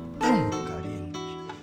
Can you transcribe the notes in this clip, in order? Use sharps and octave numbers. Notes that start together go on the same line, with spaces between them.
D#4 A4 A#4 C5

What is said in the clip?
tão carente,